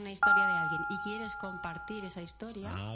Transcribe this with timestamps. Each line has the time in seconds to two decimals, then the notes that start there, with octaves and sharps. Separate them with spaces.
0.23 G#5 F6